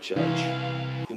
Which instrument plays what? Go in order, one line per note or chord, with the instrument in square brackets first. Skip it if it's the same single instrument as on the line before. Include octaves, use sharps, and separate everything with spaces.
[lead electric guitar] C2 [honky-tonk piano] E3 [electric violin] F5